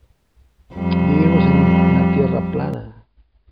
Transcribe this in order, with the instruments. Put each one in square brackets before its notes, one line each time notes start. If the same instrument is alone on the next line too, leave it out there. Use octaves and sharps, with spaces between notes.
[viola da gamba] F2 G3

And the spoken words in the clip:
Vivimos en una tierra plana.